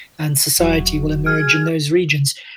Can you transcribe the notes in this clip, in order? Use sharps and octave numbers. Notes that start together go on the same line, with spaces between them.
E1 E3 F#3 E4 F#4
G#4 F6 G#6